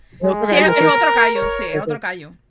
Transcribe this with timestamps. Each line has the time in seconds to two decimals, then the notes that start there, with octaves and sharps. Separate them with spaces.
0.23 G#3
0.68 A#4
1.36 C#5